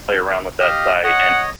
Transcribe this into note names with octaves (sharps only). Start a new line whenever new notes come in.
G4 D#5 F5
C#5 D#5 F#5